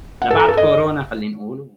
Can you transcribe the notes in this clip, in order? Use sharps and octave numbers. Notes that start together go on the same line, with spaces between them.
F#5
A4
A#5
A4
D#5